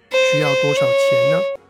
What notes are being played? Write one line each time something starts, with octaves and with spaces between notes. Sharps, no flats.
C5
C5
C#5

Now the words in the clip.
需要多少钱呢？